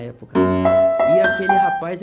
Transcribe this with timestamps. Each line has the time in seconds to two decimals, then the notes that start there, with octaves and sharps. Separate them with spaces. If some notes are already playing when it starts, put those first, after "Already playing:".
0.35 F#2
0.65 E5
0.99 E5
1.24 G6
1.49 G5